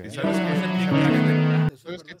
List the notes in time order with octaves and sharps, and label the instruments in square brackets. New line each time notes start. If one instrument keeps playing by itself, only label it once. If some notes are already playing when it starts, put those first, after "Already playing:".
[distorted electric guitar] G3 [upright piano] D4 E4
[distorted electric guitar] F#3
F3
F#3
[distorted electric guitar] D3 [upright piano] C#4 D#4
[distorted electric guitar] D#3 [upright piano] A3 B3